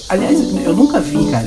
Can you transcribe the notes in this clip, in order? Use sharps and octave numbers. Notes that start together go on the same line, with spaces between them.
F#3 B3 D4
C#4
D4
C#3 E3 G#3 D4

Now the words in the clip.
Aliás, eu nunca vi, cara.